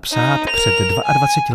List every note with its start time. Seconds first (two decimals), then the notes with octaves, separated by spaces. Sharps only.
0.12 D#4
0.50 A#4 F7
1.04 G#5